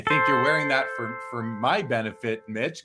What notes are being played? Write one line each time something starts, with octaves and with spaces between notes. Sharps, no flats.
A4 C5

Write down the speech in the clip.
think you're wearing that for for my benefit, Mitch,